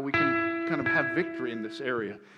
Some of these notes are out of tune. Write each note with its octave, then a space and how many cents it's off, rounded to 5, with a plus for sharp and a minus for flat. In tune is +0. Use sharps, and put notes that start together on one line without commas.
E4 +20
E4 +10